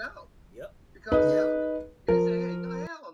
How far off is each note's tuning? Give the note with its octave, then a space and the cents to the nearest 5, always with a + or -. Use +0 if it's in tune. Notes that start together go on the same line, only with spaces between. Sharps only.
D#4 +0 G#4 +35 B4 -10
F3 +15 A#4 -10